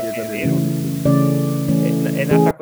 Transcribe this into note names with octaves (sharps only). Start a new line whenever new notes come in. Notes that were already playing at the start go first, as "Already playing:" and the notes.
Already playing: E5
C#3 E3 A3 C#4
C#3 E3 A3 C#4 D5
E3 A3 C#4
E3 A3 C#4 G#4